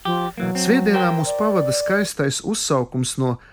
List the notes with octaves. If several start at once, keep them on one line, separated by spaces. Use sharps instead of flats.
F3 G4
B1 E3 F#3 A#3
C4
A#4 C5 G5
D5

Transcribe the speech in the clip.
Svētdienā mūs pavada skaistais uzsaukums no